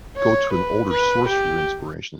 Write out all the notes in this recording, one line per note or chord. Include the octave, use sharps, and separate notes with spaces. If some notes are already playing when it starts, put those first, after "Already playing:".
C#5
B4
B4
G4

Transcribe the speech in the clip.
go to an older source for your inspiration.